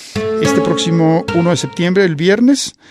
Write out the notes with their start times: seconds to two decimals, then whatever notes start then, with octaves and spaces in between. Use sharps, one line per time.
0.16 A3
0.45 C#4
1.28 A#4